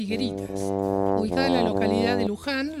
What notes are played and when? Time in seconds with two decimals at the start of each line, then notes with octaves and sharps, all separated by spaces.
0.09 G2
0.49 G2
1.29 F2
1.70 G2